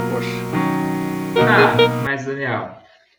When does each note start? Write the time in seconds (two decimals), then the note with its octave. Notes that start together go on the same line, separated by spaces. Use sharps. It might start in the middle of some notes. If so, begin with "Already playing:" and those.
Already playing: B2 F#3 A#3 F4 A#4
0.53 D#3 F#3 C#4
1.36 B2 A#3 D#4 F#4 A#4
1.58 G#4
1.79 A#4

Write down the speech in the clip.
Poxa. Ah, mas Daniel,